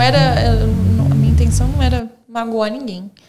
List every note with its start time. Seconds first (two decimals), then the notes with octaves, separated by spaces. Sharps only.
0.15 D#3
0.29 F1
0.40 G1
0.71 F#2
0.99 C#3
1.26 D#2
1.50 G1
1.73 D#1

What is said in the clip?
era, eu a minha intenção não era magoar ninguém.